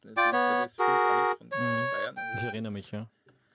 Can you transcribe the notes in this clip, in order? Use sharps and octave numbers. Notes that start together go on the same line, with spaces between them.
F4 D5 G5 D6
B3 C#5
F#4 G#4 A#4
C#5
G5